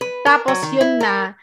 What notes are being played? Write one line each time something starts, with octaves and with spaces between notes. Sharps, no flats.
B4
A#4
F#3
D#3
E4
A#4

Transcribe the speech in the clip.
Tapos yun na,